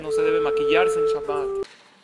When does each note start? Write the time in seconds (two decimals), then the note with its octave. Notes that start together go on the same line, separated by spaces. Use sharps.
0.05 A4
1.23 A4
1.29 G4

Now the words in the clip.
no se debe maquillarse en Shabbat.